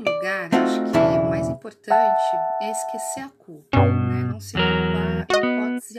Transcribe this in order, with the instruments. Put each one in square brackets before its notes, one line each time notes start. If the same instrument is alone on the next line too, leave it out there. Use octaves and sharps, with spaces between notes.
[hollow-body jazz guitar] D5
A3 C4 D#4 F4 F#4
B1 E2 C#3 E3 D4 E4
[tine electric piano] E5 F#5 A5
[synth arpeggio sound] G2 C#4 [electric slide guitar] B2
[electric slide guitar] E2 F#3 A#4
[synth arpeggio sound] F#4 D#5
[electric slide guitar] B3